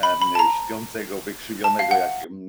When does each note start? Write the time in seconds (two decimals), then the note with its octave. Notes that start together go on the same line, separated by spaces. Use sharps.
0.03 B5
0.22 B5
0.35 A5
0.39 A#5
1.64 A5
1.79 F5
1.91 F#5